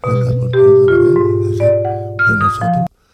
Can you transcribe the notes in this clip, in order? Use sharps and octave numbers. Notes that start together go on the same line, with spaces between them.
B2
G4
F4
G#2
D5
F#5
F6
D#6
F3